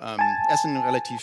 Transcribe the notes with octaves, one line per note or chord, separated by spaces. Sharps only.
G#5 A5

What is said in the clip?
ähm, essen relativ